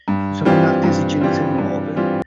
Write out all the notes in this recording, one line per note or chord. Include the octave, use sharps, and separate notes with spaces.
G2
E3 G3 C4 F4
G2
E3 G3 C4 F4
G2
E3 G3 C4 F4